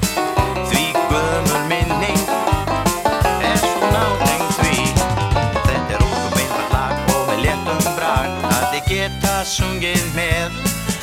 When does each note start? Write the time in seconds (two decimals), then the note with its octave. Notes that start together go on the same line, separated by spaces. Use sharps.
0.17 D#3 F#4
0.37 G3 B3 D#4
0.56 F#3
0.75 A#3 D#4
0.95 E3 F4
1.13 A3 D4
1.32 F#3
1.51 B3 D4
1.71 F3
1.90 G#3 B3
2.09 D#3
2.28 F#3 A3 C#4
2.47 G3 D#4
2.67 C4 D#4 E4
2.86 F3 F4
3.05 A3 D4
3.12 G4
3.25 F#3 G#4
3.44 A#3 D#4 G4
3.63 F3 A4
3.76 C5
3.82 G#3 C4 D#4 B4
4.01 G3 B4
4.20 A#3 C#4
4.40 G3
4.58 C4 D#4
4.78 D#3
4.97 F#3 B3
5.17 G3
5.35 A#3 D4
5.55 G#3 C#5
5.75 B3 D#4
5.94 G#3
6.12 B3 D4
6.32 D#3 D5
6.51 G#3 C4 D#4
6.71 G#3
6.89 B3 D4
7.08 G3 C#5
7.28 C4 D#4
7.48 G3
7.66 C4 D#4
7.86 F3 F5
8.05 A3 C4
8.24 F#3
8.44 B3 D#4
8.62 G3 F#5